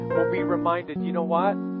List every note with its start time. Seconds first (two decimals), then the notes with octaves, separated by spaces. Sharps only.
0.10 C5
0.15 A#4
0.37 D4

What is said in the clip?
we'll be reminded, you know what?